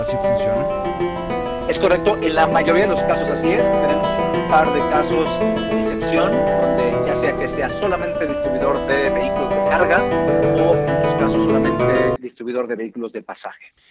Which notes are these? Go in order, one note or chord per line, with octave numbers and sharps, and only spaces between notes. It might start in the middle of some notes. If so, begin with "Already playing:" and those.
Already playing: D4
G3
G3
G3
F4
C4
F3
F3
E4
B3
E4
E4
E3
F4
A4
A4
G3
C4
G3
G3
E3
E3
A4
B3
G3
B3
E4
E4
B3
F3
B3
B3
E4
F3
F3
E4
A3
E4
A3
A4
E3
D4
G3
E3
E4
E4
B2
B2
G4
G4
D5
D5
C5
D4
D4
D4
E3
B3
E4
B3
G3
E4
B3
G3
G2
G2
B3
E3
D3
D3
D3
D3
E3
B3
A2
A2
A3
F4
B2
F4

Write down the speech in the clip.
¿Así funciona? Es correcto, en la mayoría de los casos así es. Tenemos un par de casos excepción, donde ya sea que sea solamente distribuidor de vehículos de carga o en otros casos solamente distribuidor de vehículos de pasaje.